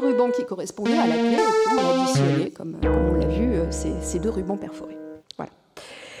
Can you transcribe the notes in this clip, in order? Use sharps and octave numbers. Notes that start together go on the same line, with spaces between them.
B4
A#3
A4
C4
C#3
C#2 D#3 B4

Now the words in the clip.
ruban qui correspondait à la clé, et puis on additionnait, comme, comme on l'a vu, euh, ces, ces, deux rubans perforés. Voilà.